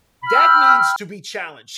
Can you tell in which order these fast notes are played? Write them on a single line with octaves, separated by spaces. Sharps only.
B5 F6 E6 G5